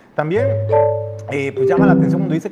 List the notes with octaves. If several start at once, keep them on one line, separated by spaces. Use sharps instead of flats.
G#2 C#5
A4 C#5 D5 A5
G4
D#3 E3 F#3 C4 E4 B4